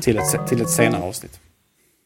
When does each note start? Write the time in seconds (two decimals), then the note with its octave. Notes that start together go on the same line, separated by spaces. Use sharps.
0.18 D3 F#4 C#5 F#5
0.28 E3
0.38 G3
0.48 E3
0.64 E3
0.79 E3 D4 A#4 E5 G5